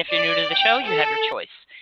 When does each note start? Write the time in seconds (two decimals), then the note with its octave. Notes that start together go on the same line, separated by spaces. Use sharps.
0.11 D5
0.52 G5
0.85 A4